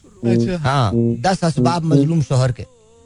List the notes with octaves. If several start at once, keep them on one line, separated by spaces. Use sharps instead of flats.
A#2
A#2
B2
C#3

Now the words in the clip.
अच्छा। हाँ दस असबाब मजलूम शोहर के।